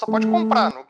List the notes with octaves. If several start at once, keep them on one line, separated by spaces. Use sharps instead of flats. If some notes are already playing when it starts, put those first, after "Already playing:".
A3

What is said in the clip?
só pode comprar, no